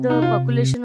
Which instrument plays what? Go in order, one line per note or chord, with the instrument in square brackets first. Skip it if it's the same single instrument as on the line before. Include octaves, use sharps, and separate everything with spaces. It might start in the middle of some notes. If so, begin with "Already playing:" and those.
Already playing: [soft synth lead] C3
[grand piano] D#4
F4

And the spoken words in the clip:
the percolation